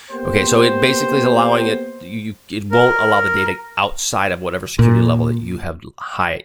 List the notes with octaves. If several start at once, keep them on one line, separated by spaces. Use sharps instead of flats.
A#3 B3 G4 C5
A#4
A#2